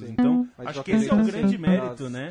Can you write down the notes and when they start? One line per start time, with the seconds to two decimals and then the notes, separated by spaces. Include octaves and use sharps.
0.18 B3
0.93 A3
1.12 G#3
1.18 A3
1.43 G3
1.67 F#3